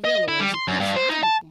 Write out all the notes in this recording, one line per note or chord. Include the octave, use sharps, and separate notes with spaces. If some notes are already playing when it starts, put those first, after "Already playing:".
D#5
E4
G3
C6
F#2
G2
C5
D#4
A5